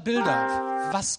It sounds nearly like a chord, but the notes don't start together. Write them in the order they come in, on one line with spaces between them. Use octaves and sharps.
G4 A#4 C4